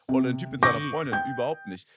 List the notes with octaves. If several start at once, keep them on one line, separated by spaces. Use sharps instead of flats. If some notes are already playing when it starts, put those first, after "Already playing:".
C3
C#6 D6 G6 A#6
G5 G6